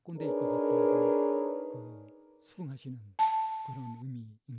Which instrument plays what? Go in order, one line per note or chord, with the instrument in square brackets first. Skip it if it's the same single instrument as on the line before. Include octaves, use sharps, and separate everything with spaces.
[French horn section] D4 D#4 G#4 A#4 B4 C#5
[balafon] A5